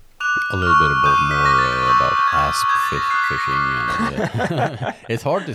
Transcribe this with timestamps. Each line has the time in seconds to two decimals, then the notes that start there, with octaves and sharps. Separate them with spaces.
0.20 D6 F#6 F7
0.62 C#6 F6
1.04 D#6 G6 D#7
1.18 D#7
1.31 B6
1.45 D6 F6 A#6
1.59 A6
1.73 G6
1.86 C#6 E6 G6
2.17 G6
2.27 C#6 F6 G#6
2.69 D#6 G6 G#6
2.83 A6
2.97 A#6
3.10 D#6 F#6 C7
3.24 B6
3.38 A#6
3.52 D6 F6 B6
3.93 D6 G6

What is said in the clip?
a little bit about more uh, about asp fish, fishing, and uh, it's hard to